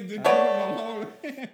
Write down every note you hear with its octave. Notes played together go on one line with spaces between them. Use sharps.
A3 B3 C#5 D5